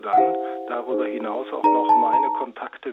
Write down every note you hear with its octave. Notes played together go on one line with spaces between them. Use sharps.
F#5
E4 G4 C5 F5
D#4 G#4 C5
D#4 G#4 B4 D5 A#5
A5
A#5